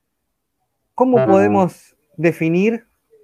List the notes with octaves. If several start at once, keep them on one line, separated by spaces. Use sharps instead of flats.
C3
A2
G#2